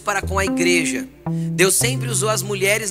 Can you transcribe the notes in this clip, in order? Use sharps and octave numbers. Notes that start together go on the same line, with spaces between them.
E2
C4
E3
C3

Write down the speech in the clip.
para com a igreja. Deus sempre usou as mulheres